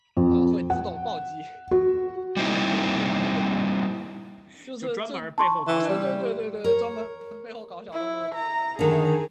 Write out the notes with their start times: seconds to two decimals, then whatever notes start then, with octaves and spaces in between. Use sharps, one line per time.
0.17 F2
0.70 F#5
1.71 F#4
2.37 G3 A#3 C4 D#4 E4
5.38 A5 C6 C#6
5.67 E3
5.90 G3 D5
6.64 A#4 C#5
7.93 E4
8.35 A#5
8.79 D3 D#3 G#4